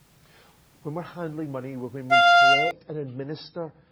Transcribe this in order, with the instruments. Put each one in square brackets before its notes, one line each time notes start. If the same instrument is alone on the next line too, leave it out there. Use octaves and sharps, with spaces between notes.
[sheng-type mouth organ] F5